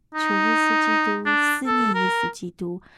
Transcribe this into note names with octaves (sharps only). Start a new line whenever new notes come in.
D#4
D4
A4
A#4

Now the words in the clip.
求耶稣基督，思念耶稣基督，